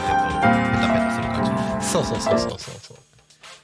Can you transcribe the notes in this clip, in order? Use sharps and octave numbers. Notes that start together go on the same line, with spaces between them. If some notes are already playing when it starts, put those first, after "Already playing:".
Already playing: G2 F3 C4 G5 C6
G5
A#2 G3 C4 F5
E5
D2 C3 G3
E5
F3 A#3 D5